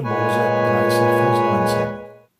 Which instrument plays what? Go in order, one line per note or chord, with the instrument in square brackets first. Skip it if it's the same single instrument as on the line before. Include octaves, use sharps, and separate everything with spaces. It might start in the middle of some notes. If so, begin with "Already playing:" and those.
[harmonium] A#2 G#3 B4 C#5 G#5